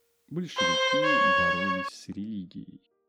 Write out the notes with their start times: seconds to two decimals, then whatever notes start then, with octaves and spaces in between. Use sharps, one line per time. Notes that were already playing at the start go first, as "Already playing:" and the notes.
0.57 C5
1.04 C#5